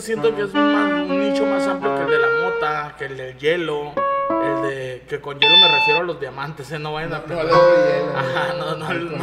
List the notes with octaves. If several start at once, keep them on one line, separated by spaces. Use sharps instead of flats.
D3
D4
C#4
C#3
A#4
C#5
E4
A5
F3 B4 C#6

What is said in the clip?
siento que es más, un nicho más amplio que el de la mota, que el del hielo, el de que con hielo me refiero a los diamantes, ¿eh? no vayan no, a No al otro hielo. Ajá, no, no, no